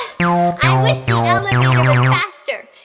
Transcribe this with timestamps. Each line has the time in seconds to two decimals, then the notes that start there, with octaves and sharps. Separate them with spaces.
0.20 F3
0.63 C3
1.08 A#2
1.52 B2
1.62 C3
1.72 B2
1.83 C3
1.93 B2
2.03 C3